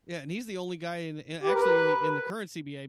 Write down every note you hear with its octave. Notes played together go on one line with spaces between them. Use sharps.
G4
B4
A#4
B4